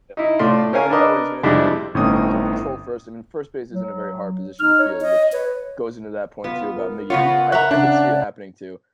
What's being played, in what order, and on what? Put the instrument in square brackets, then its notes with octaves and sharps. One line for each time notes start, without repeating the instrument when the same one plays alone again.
[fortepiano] D#4 E4
A2 A3 F4 D5 C6
C#4 A4 A#4 C#5 F5 G#5
D4 A#4 B4 D#5 D6
F2 G3 G#3 D4 E4
[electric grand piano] G1 A2 C4 C#4 D#4 D#6
[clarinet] F#3
[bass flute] D#4 [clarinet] F6
[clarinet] C#5
[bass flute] D#5
[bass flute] B4 [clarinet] C#5
[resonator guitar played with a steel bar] B3 [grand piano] F4
[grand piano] A#4
[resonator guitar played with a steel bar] C#3 B3 C#5 [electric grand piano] F4 [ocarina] F#5
[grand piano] A#4 C#6 [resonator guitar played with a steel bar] E5 A#5 [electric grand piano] F#6
[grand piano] C#3 F#5 [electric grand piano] D4 [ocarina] D5